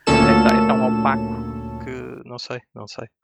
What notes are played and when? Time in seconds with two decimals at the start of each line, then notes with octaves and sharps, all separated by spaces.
0.07 D2 A#2 C#4 A4 E7